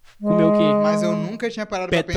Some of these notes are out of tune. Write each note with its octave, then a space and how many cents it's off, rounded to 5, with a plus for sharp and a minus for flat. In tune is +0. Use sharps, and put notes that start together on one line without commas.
G#3 +5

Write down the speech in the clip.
comer o quê? Mas eu nunca tinha parado Petróleo?